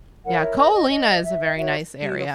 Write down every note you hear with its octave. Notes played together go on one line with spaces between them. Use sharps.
E4 A#4 C#5 F#5
E5
D#5
D#5
D#5
E5
F#4 C#5 E5